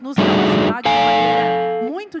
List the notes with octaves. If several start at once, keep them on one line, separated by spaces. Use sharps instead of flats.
G3 A3 D4 D#4 F#4 G#4
A4 F5 G#5